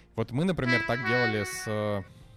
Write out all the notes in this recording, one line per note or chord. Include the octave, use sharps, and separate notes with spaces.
E4
F#4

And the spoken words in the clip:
Вот мы, например, так делали с... э,